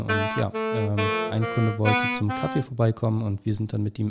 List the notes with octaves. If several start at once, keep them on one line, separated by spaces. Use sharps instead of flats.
A3
A3
A#2 F3 A3
A#3
B3
C4